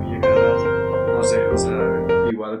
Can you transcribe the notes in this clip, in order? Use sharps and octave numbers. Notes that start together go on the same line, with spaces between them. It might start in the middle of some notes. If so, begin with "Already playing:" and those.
Already playing: G1 F2 C3 G3
C5
A#4
A#4
C5
A#4
C5
A#4
F1 F2 C3 G4
A#4
A#4